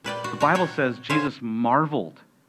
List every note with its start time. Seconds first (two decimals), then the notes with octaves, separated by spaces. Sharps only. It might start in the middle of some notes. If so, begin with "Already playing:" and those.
0.04 A#2 B4 D5 G5
0.24 F#4
0.40 F#4 A#5
0.55 F#4 C#5 G5
1.10 D3 C5 C#5 E5 F5 G#5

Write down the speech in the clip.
the Bible says Jesus marveled